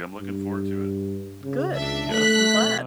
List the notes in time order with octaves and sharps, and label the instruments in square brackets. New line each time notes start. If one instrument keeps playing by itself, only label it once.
[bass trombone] G2
C#3
[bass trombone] C#2 [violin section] D4 E5
[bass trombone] A3 [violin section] F#6 B6